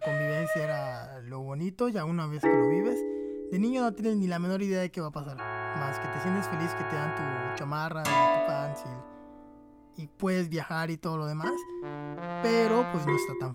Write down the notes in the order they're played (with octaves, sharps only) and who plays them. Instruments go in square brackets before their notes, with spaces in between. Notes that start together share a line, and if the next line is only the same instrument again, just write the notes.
[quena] D#5
[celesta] D4 E4 G#4 B4 B6
[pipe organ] A2 F#4 G#5 F6
[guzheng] B3 D4 E4 A4 C#5 F5
[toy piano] F4
[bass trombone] D3
F3
[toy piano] F4 G4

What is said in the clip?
convivencia era lo bonito, ya una vez que lo vives, de niño no tienes ni la menor idea de qué va a pasar. Más que te sientes feliz que te dan tu chamarra y tu pants y, puedes viajar y todo lo demás. Pero pues no está tan